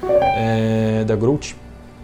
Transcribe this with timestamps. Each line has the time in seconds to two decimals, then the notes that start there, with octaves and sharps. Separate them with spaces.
0.03 F#4
0.09 D5
0.15 C#5
0.22 G5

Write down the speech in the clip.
é, da Growth.